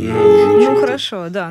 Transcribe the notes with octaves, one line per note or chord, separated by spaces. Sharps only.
G#4 A4